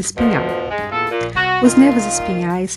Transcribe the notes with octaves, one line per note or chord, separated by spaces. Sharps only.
D2 B2 F3
G#3
E2 F4 A4
A#2
F#4
A#2 D#3 F4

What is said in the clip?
espinhal. Os nervos espinhais,